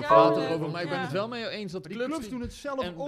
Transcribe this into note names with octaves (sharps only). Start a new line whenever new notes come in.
D#4 A4 C#5 E5 B5 C#6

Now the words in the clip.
praten erover, maar ik ben Ja. het wel met je eens dat die clubs... clubs doen het zelf en ook.